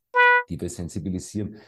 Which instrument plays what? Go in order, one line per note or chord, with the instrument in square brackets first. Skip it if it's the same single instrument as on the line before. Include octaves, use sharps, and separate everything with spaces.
[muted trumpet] B4